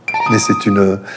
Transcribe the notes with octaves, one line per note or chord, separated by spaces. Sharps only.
D7
A5
A#5
D#6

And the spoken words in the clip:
Mais c'est une,